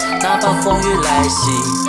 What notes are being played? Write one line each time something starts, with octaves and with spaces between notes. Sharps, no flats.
F#5
G5
G#5
A5
E3 A#5
G1 A#5
C#3 B5
A5
F2 A#5
C6
B2 B5